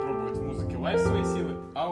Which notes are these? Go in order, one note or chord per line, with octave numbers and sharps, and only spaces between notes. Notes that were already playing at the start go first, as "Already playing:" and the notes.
Already playing: G4 A4
A3
A#1
F2
F3
A#4
F2 G4 A4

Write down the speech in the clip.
пробует в музыке Live свои силы, а